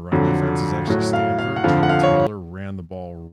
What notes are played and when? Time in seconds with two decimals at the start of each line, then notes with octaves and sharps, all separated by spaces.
0.12 F2 D3 F#3
0.87 A2 F#3
1.13 F5
1.39 F5
1.56 F#5
1.64 F2 D3 F3 F5
1.83 F#5
1.89 F5
2.03 C#5